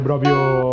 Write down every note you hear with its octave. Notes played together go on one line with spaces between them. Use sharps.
F#4